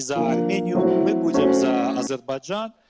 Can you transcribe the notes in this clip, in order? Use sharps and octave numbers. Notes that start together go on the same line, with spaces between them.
F3 A#3 D4
F#3 A3 C4 E4
A3 C#4 F#4 A4 C5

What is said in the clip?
за Армению, мы будем за Азербайджан,